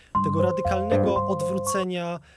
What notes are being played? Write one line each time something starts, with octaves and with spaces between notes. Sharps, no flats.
G2 C6
C5
F2 F5
G2 C5
F2
G2 C6
C5
C#6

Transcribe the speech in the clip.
tego radykalnego odwrócenia